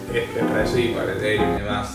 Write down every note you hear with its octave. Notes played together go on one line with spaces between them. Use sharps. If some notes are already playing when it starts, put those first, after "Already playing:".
Already playing: B2 G3 D4
F3 B3 D#4 G4
F3 C4 F4 G#4